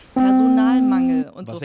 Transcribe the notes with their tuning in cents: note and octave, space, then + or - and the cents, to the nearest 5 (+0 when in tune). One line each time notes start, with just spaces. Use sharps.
C4 -20